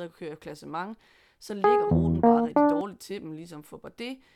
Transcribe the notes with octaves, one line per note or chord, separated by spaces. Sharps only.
G#4
E2
A#3
D4